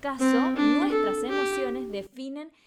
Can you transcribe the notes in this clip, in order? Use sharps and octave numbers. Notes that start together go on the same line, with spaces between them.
C4
D4
A4
G4